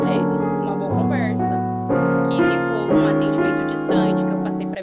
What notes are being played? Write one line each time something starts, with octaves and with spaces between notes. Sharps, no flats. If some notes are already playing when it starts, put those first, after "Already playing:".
Already playing: D3 F#3 A#3 C#4
A4
G#4
A2 F#3 B3
F#4
C#3 F3 A#3 C#4
F4
D#3 G#3 C#4
F4
D#3 F#3 A3 C#4
F#4